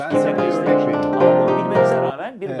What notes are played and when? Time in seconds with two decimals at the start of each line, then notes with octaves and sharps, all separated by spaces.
0.10 D3 G#3 C4
0.38 F4 G#4
0.66 D3 G#3 C4
0.93 D4
1.13 G4
1.20 C3 F3 A#3 D4 F4
1.48 D#4 G4
1.75 C3 F3 A#3 G4 A#4